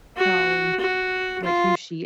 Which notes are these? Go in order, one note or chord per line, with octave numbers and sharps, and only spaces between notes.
F#4
F#4
F4